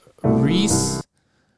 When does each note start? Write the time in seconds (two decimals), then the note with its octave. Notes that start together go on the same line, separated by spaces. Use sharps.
0.24 C2 A3
0.48 E3
0.70 C2